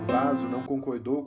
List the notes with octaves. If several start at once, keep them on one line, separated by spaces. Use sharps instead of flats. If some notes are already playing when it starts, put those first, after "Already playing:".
Already playing: A2 F3
C4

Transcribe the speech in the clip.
vaso não concordou